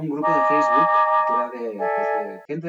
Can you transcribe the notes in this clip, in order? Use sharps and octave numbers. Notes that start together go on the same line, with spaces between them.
D#5 G#5 A#5 D6
A4 D5 E5 G#5